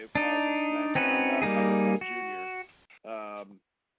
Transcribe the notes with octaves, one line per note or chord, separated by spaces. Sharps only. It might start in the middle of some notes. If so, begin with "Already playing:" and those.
D4 D#4
C4 C#4 D#4 F#4 B4
G3 A#3 D#4 G#4
F#4